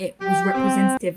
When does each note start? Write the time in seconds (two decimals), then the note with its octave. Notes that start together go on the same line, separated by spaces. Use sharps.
0.20 G4
0.54 C4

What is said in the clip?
it was representative